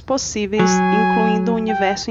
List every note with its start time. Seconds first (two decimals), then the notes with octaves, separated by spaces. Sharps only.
0.59 F#3 G#5
1.69 G5